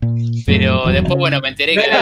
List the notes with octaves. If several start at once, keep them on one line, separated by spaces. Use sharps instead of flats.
A#2
F2 A2 F#3 A3
D#1 E2 G2 F#3
C#3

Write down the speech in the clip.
Pero después, bueno, me enteré que era.